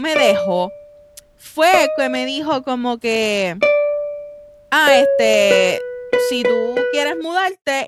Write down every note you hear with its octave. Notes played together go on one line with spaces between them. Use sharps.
D5
D#5
D5
C#5
B4
B4
B4
B4